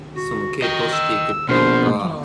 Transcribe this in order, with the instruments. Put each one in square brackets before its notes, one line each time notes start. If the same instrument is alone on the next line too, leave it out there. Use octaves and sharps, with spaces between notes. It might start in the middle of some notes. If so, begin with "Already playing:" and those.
[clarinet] F#4
[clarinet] F#4 [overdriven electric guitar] D#5 G5
[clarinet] E6
[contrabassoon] A#1 [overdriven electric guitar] B2 [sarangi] C5 [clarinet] F6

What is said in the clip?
その傾倒していくっていうか、うん。